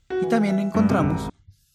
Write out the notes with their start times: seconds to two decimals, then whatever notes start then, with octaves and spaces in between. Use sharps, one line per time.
0.10 F#4
0.23 E3
0.48 E5
0.75 G2
0.89 C3
1.03 G#1